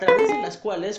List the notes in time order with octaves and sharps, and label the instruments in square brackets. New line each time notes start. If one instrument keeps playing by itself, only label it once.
[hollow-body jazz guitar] B4
A4
G#4